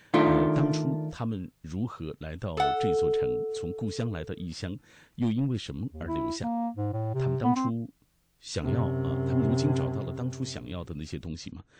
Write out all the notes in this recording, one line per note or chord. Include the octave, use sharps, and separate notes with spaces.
D#3 A3 D4 F4
A4 F#5
D#2
E4
A#3
G#2
A2
C3
B3
C4
F#2 C3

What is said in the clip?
呃，当初他们如何来到这座城，从故乡来到异乡，又因为什么而留下？他们当初想要啊，他们如今找到了当初想要的那些东西吗？